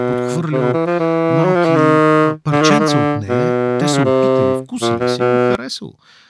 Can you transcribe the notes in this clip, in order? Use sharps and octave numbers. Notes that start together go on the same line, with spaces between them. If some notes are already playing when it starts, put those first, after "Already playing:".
Already playing: B2
C3
B2
E3
F3
E3
F#3
F3
E3
D#3
D3
D#3
D3
D#3
D3
B2
D3
C#3
C3
A#2
B2
B2